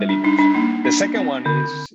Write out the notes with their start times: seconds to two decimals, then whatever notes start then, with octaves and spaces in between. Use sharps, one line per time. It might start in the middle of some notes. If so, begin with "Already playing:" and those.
Already playing: G3
0.09 D4
0.24 D4 D#4
0.39 D4
0.54 A#3 D#4
0.85 D4
1.15 C4
1.46 D3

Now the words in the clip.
delivers. The second one is,